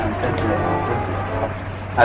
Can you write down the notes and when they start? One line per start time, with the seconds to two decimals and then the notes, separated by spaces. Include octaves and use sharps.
0.10 F4
0.17 F#2 F#4
0.40 G4
0.48 F#4
0.53 D3 F3 G4
0.64 G4
0.80 G4
0.88 D#2 G#4
1.12 G4
1.23 C#3 F3 A3